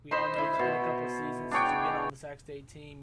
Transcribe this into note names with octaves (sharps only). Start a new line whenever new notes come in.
C5 D#5 B5 C6
E4
B2
D4 G#4 C#5 G5